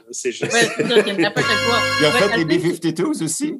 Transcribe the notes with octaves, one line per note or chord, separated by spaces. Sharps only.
G#1 C5 C6 C#6 F6 G#6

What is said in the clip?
C'est juste. Ouais, n'importe quoi. Il a Ouais, fait think- B-52s aussi.